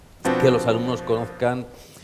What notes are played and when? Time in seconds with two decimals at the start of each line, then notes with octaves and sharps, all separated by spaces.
0.24 B2 F3 B3 C4 D4 F#4